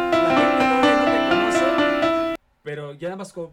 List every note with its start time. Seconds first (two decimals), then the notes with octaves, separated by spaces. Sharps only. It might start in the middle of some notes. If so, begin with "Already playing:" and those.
Already playing: C4 F4
0.12 E4
0.30 C4
0.37 D4
0.60 C4
0.83 D4
1.07 E4
1.31 F4
1.55 E4
1.78 D4
2.02 E4